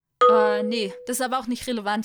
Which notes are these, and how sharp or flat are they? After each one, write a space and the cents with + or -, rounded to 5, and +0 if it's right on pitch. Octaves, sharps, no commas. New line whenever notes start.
B4 +0 D#6 +0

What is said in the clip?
Äh, nee, das ist aber auch nicht relevant.